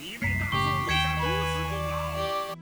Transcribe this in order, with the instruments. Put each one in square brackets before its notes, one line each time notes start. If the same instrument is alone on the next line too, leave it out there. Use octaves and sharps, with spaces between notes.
[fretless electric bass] C2 F#2 A#3 [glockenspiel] A#5 B6 C7
[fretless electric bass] F#1 A2 C#3 [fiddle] G4 [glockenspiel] C#6
[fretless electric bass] D#2 [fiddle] G5 [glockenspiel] G#6 C#7 E7
[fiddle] B4 G#5
D5
G4 D5